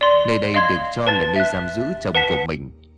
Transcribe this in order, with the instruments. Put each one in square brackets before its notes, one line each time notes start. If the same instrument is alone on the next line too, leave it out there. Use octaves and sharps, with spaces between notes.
[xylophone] D5 C6
D#5 F5 C6 G#6
B4 A5 A6
E5 F#6
B4 F#5 A5 B6